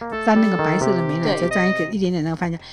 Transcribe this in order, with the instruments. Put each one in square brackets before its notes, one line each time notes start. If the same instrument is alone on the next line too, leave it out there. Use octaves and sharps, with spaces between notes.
[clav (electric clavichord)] A#3
[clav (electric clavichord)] A3 [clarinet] A4
[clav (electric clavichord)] G3
D#3
[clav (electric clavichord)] C3 [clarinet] G4
[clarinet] D#5